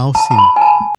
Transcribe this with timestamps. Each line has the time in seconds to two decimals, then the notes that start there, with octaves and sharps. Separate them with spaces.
0.15 A5
0.31 A5
0.38 B5
0.56 G#5
0.61 A5